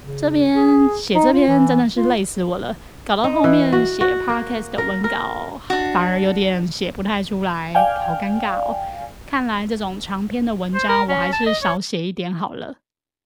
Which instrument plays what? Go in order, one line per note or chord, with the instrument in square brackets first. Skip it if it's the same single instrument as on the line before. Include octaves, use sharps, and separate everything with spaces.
[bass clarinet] C#3
G#4
D#4
F4
E3
F4
[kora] D#4
E3
F#4
F#4
A#3
A#4
A#4
[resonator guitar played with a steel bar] D4 F#4
[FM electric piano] D5 F5 G5 G#5
[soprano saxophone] C5
A#4
C#4
A5
D#5
C#5